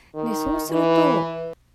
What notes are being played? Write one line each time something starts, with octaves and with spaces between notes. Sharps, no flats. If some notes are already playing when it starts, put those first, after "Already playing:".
D#3
E3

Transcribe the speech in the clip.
でそうすると